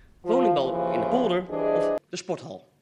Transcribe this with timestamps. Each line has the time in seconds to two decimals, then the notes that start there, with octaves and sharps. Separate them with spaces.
0.24 F3
0.62 D#2 C#3 E3 F3
1.49 E3 G3 D4 G#4 C5 D#5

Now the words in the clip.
woningbouw in de polder of de sporthal.